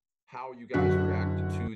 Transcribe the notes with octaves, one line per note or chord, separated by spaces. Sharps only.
F#1 D3 C#4 F#4 F#6 B6